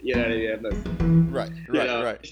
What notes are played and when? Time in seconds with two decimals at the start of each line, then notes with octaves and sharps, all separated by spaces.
0.14 B3
0.71 G#3
0.86 E3
1.00 E3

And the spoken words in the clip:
You know what I mean? Right, right, you know, right.